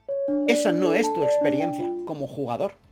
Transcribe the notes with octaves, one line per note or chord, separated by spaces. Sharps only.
C#5
D4
D5
D4
A4
A5
D5
D4
G5
F4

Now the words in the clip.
esa no es tu experiencia como jugador.